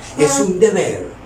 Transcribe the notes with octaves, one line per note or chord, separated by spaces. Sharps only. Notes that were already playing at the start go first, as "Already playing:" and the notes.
C#4